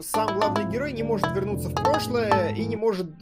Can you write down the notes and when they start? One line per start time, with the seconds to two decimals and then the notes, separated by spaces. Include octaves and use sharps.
0.14 A1 D4
0.28 E4
0.41 G#2 G#3 C4 D4 F4
0.56 E4
0.69 D2
0.96 D3 G#3 D4
1.23 F1 E4
1.50 F2 D3
1.77 A1 G#4
1.85 A4
1.94 G#4
2.04 A2 E3 B3
2.31 G#2 A4
2.58 E3 A3 E4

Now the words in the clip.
сам главный герой не может вернуться в прошлое и не может